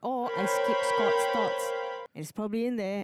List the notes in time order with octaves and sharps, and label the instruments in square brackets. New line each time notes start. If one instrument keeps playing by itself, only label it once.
[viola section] A#4 C5 C#5 F5 G5 B5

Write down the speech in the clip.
Or I skipped Scott's Tots. It's probably in there.